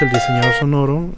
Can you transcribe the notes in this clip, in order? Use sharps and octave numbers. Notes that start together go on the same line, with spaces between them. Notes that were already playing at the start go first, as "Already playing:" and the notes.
Already playing: G4
F5
A#4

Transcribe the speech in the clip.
el diseñador sonoro,